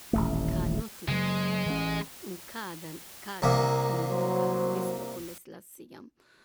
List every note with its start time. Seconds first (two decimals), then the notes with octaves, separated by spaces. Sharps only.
0.13 D#1 A1 A3
1.08 C#3 F#3 G#3
1.66 E3 C#4
3.42 C2 C3 A#3
4.09 F#3 C5